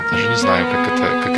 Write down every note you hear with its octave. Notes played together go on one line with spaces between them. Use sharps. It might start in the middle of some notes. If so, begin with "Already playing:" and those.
Already playing: A#4
A#3
B3 C#5
A#4
G#4
G#4
G#4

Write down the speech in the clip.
даже не знаю, как это, как